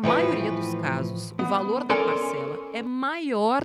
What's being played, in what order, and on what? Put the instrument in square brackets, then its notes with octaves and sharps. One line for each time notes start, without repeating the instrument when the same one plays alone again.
[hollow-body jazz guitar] A2 E3 F3 B4
B3
C#4 A4 A#4 D5 G#5 C6